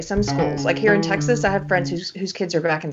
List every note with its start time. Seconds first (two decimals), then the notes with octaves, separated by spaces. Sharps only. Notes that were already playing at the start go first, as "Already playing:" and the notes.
0.17 A#2
0.27 C#3
0.38 E3
0.43 D3
0.57 C#3
0.87 E3
1.17 D3
1.47 D3
1.76 C#3